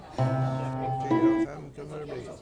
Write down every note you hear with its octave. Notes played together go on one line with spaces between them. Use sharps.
C3
E4